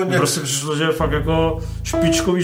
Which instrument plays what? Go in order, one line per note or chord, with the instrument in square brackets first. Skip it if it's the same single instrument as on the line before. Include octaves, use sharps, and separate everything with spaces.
[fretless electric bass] A1 E2
[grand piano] E4